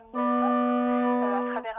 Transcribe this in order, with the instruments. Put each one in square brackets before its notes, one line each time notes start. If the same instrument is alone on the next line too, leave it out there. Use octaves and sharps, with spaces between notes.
[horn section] B3 D5